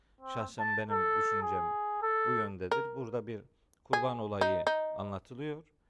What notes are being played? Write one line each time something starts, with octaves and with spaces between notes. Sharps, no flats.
C4
A5
A4
G#4
A4
A#4
G#4
D#4
D#4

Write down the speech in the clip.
Şahsen benim düşüncem bu yöndedir. Burada bir kurban olayı anlatılıyor